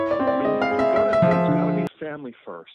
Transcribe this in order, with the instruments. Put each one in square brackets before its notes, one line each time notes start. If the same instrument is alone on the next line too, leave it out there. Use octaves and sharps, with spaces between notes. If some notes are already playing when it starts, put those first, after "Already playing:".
Already playing: [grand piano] E4 [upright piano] C#5
[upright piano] D5
[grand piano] C4
[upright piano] D5
[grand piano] G#3 [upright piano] D#5
[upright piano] F5
[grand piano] G#4
[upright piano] E5
[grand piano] G#3 [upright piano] E5
[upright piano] E5
[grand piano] F3
[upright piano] E5
[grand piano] D3